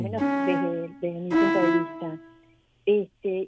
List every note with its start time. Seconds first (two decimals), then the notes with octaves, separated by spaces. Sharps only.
0.19 C#4
1.33 E4